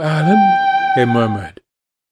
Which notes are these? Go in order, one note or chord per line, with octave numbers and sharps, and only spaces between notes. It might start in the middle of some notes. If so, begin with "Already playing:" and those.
G5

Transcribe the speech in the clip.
Alan," he murmured.